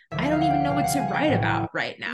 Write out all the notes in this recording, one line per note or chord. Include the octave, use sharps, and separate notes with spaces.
E1 D2 D3 F3 E5
E5
F5
F#5
G5
C#2 B2 F5
F#5
G#5
F#5
G5
B1 A2 E3